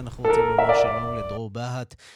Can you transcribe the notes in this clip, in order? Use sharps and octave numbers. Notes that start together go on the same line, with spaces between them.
A4
A#4
E5
D5